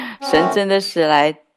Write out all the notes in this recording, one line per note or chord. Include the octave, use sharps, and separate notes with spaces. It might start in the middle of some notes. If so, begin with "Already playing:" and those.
D#3 A3 C4 C#4 F#4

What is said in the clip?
神真的是来。